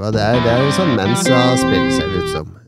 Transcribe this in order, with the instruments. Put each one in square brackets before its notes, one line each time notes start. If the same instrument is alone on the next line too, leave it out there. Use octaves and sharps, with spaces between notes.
[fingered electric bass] A#1 D#2 G#2
[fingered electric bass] D#1 F2 [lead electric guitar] E3 B3
[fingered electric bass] G2 [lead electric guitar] C4 D5
[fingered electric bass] F3 [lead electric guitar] G3
[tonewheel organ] C4 C6 [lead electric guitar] G4
[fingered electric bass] D#1 E3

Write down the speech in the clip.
Og det er, det er sånn Mensa-spill, ser det ut som.